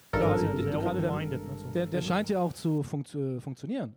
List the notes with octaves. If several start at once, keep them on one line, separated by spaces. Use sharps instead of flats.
G#1 G2 A4 A#4